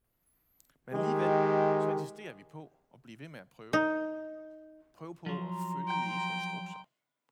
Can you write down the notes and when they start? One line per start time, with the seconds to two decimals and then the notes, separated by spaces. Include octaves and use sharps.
0.93 D#3 G#3 G4
3.73 D#4
5.26 F3 F#3 A#5 C6
5.87 G5